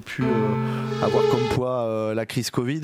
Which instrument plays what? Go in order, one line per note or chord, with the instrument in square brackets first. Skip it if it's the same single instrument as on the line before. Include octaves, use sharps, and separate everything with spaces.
[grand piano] C3 A3
[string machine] G#4 A4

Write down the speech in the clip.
pu euh, avoir comme poids euh, la crise Covid.